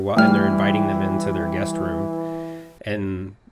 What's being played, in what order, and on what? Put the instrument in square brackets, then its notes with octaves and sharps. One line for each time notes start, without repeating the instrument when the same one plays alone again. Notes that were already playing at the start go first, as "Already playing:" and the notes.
[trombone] E3 [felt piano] G3 G5 [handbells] A3 F6